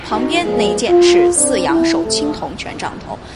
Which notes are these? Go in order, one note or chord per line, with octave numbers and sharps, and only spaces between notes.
D#3 F#4
F3 G#3 A#3 B3 G#4
F4
C4 D4 C5 D5
E4
C3 A3 A4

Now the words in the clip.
旁边那一件是四阳手青铜权杖头，